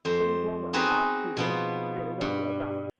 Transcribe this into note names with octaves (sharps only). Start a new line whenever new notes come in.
F2 C5
B3 C4 D#4 F#4 G#4 B4
B2 F3 B3
G2